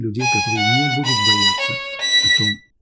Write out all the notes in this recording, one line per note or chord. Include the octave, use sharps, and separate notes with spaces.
G#5
F#5
B5
C#5
B6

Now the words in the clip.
людей, которые не будут бояться о том,